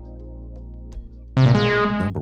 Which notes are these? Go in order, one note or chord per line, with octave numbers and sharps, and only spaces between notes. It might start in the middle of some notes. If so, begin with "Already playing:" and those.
C3
A#2
G#3